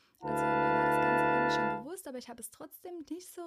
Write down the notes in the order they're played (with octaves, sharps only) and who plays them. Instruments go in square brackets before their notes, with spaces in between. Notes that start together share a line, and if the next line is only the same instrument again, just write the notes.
[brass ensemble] D2 E4 B4 F5 A5